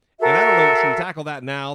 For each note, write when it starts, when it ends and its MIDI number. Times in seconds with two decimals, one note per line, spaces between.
0.19 1.00 66
0.19 1.00 69
0.19 1.00 70
0.19 1.00 76